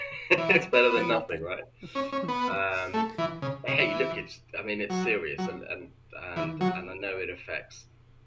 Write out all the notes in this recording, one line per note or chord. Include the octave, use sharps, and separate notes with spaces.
E3
F#3
B3
C#4
C#4
B3
A3
E3
C#3
C#3
E3
F#3
F#3
E3
F#3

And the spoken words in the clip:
it's better than, nothing, nothing, right? Um, hey, look, it's. I mean, it's serious, and and and mm. and I know it affects.